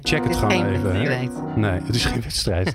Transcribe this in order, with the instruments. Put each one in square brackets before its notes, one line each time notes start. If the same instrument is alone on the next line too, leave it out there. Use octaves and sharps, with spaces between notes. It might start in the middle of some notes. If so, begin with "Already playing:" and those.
[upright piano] A#2 F3 B3
A#3
B3
B3
C#4
F#2 D#3 F#3
B3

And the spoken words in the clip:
Check het, gewoon even. hè? Nee, het is geen wedstrijd.